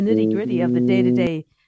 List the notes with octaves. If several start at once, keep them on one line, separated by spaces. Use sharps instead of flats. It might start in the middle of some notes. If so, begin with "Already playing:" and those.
A2
B2